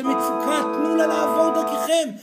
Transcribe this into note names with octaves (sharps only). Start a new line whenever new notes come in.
A3 B3 E4 D#6